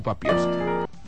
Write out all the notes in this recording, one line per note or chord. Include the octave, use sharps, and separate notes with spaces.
D#5
F2 F3 A#3 D5
G#4
A#4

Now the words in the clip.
Papierski.